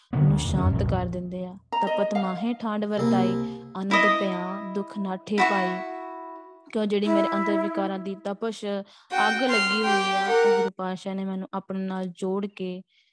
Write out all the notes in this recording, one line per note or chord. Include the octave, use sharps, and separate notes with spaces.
D3 D#3 F3 B3
D2
E2 D3
F#2 C#4
A#1 E2
A#5
D#5
F5
C2 A#3
E4 D#5
E4 F#4 C#6
E4
F#4 G5
C6 F6
G4 G5
A#4 F#5